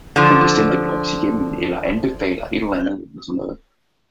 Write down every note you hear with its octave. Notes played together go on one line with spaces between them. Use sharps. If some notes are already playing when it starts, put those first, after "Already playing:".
D3 F3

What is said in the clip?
nogle bestemte blogs igennem, eller anbefaler et eller andet, eller sådan noget.